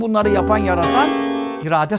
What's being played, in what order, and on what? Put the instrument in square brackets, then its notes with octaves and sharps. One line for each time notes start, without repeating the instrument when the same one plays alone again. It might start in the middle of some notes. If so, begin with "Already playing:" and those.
[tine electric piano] E2 C#4 B4 [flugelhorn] G4
[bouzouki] A3 A#3 [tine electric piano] C#4 G#4 B4